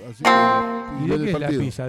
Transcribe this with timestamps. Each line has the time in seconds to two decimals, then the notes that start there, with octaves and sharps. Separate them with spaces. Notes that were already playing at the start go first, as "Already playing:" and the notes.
0.24 C3 F3 A#3 C4
0.56 A#3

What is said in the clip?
Así que. ¿Y de qué es la pizza?